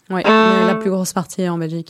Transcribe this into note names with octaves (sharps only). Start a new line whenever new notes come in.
A3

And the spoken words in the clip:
Oui, mais la plus grosse partie est en Belgique.